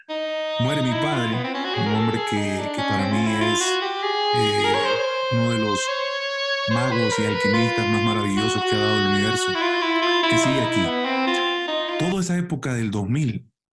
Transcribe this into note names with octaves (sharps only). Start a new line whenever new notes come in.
D#4
E4
F4
B3
C4
C#4
F#4
G#4
A#4
A4
G#4
D#4
D4
C#4
C4
F4
E4
F4
F#4
G4
G#4
A#4
C#5
C5
C5
C#5
C5
B4
A#4
B4
F4
F#4
F#4
E4
F4
E4
F4
E4
D#4
E4
B3
C4
F4
D#4
F4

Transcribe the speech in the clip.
muere mi padre, un hombre que, que para mí es eh, uno de los magos y alquimistas más maravillosos que ha dado el universo, que sigue aquí. Toda esa época del 2000